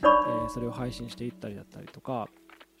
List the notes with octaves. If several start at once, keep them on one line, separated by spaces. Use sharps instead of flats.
D4 D#4 C#5 D5 B5 C#6